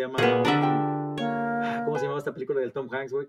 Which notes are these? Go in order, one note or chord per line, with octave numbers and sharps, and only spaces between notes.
A#2 B3 F#4 G#4 A#4 F#5
D3 D4 A#4 B4 E5 A5
F4 G4 G5
A#3 C#5
B4 G#5